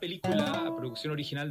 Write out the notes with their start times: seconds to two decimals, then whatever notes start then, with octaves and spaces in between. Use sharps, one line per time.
0.24 F#3
0.32 G#3
0.39 D4
0.46 C#4
0.54 E4